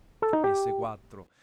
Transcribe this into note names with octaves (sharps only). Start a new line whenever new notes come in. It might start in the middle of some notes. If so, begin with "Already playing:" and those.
A4
D#4
G4